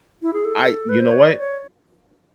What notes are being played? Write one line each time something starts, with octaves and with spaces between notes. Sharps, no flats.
E4
G#4
A4
B4
C5
C#5
D5
C#5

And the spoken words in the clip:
I, you know what?